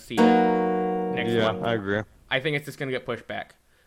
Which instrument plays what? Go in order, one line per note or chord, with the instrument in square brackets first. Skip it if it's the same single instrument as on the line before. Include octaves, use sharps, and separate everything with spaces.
[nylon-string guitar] F#3 A#3 D#4 F#4 B4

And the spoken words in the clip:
see it next yeah, month. I agree. I think it's just going to get pushed back.